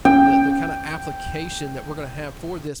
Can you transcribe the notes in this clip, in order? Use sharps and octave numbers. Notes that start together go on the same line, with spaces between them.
C#4 G5